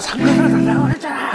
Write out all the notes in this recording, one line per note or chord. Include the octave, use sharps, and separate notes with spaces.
C#3 F#3 A3 C4 E4
C3